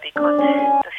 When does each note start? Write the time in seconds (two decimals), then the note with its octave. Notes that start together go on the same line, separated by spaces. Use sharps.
0.16 D4
0.38 C#4
0.59 G#5